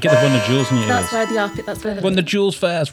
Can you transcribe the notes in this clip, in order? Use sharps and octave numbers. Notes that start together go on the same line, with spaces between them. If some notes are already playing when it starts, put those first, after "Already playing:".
G3 A#3 C5 D#5 A#5
A4 B5
E4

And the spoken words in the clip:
Get the run the jewels in your That's ears. where the arpit. That's where the Run the jewels fast.